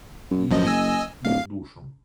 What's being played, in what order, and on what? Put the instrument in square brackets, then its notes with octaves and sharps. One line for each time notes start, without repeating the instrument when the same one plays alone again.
[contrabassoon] F#2
[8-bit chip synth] G1 F3 D#5 [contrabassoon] F#2
[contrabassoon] F#1 [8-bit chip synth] D#5 G#5 E6
[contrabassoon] D1 [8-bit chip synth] F5